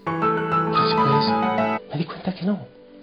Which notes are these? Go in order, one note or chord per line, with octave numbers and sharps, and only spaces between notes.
E3 C#6
A3 E6
A3 F#6
E3 E6
A3
D#6
A3
A5
A2 B5
A2 A5
A2 G#5
A2 F#5
A2 E5